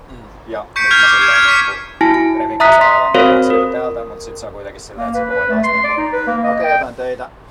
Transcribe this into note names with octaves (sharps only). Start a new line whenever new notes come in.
C#6 G6 B6 C#7 D7
F6 G6 G#6 B6 C7 F7
D6 F6 C7
D6 F6 G6 G#6 D7 E7
F6 G#6
C#6 B6 C#7 D#7
E4 F#4 G#5 A5
A5
E5 A#5 D#6 F#6 B6
C6 B6
C4 F#4 A#4 C5 C#5 F5
A#4
A#3
B4
B4
A3
C6
D5
D#4
B4
A#3
D#5
G5